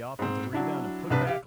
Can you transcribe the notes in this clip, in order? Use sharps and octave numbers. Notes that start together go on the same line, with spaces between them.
G#2 C4
F#3 D4 E4
C2 C3 D4 B4
G4 F5